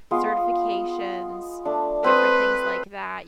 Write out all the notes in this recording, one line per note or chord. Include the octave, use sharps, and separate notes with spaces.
G#3 B3 F4
A3 D4
C4 B4 C5 D#6